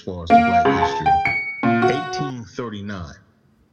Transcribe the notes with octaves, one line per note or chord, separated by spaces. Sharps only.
A#3
C#2
A5
G5
C#7
A#2
F#4